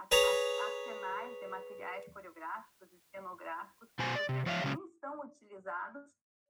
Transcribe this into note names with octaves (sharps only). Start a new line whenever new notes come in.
G#4 B4 C#5 A#5
B2 C5 G#5
D5
C3
F3 C#5 E5 F5
C#3 F#3 G#3 C#4